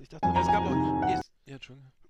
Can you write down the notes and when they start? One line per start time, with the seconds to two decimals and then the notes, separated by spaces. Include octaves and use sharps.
0.23 F2 G#5
0.36 A#5
0.48 G#5
0.69 C3 D#3
1.02 F#5